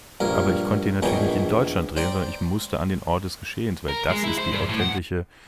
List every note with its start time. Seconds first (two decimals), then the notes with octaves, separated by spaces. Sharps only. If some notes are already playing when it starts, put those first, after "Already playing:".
0.20 A#1 G2 A#4
1.02 A#1 E2 D#3 E3 G5 A#5
1.96 C5 D5 G5 A#5
3.88 A#4
4.10 G#3
4.24 E4
4.39 C5
4.52 G2
4.69 A2
4.80 F#5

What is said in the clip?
Aber ich konnte ihn natürlich nicht in Deutschland drehen, sondern ich musste an den Ort des Geschehens, weil das ist die authentische